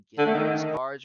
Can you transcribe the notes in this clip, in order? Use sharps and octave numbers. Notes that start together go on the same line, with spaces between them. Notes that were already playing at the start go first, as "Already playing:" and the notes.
D3
A3
D#3